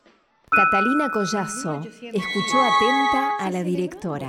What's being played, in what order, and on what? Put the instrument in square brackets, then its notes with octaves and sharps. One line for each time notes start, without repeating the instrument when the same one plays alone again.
[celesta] E6 F#6 D#7
[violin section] C#6 B6
[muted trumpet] G#4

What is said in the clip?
Catalina Collazo escuchó atenta a la directora.